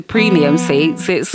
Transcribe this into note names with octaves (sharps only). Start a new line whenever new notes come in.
F3 B3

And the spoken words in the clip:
premium seats, it's